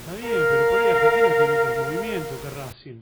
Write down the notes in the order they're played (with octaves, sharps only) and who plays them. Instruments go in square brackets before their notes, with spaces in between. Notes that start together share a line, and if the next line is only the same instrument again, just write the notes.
[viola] A#4 F5